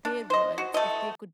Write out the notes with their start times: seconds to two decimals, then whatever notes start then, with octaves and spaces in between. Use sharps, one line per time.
0.05 D4
0.30 C5 D#5
0.58 F#4
0.74 A3 D#5